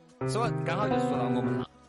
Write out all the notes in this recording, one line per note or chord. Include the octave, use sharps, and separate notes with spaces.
C3
D#3
C4
C4
B3
C3
B2